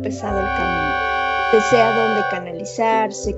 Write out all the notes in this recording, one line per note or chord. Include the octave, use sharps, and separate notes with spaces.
C#5 F#5 G5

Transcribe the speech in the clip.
pesado el camino te sé a dónde canalizarse,